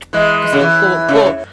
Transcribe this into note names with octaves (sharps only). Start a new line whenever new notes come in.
E3 G#3
C#3
E3
C#3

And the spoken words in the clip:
不行，过过